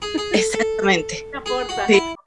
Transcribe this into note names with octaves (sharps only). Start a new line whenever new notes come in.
G#4
G#4
A4
A4
G#4
F#4
E4